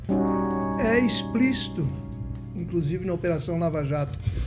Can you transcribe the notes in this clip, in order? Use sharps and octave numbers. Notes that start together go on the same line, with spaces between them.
G3 C#4 D#4 F#4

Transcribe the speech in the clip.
é explícito, inclusive na Operação Lava Jato.